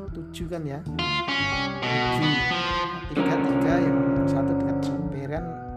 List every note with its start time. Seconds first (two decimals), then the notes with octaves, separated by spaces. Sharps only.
0.99 F4
1.29 C#4
1.83 B2
2.23 B3
2.50 F3
3.17 D3 F3 C#4 A#4